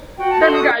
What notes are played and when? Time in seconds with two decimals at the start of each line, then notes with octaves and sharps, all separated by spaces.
0.18 F#4 G5
0.29 A5
0.41 A4 C6
0.52 D#6